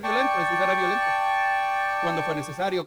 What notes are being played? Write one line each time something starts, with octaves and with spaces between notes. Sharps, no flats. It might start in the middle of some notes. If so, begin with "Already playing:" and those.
D5 G5 A5 C#6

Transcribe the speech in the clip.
violento. Jesús era violento. Cuando fue necesario,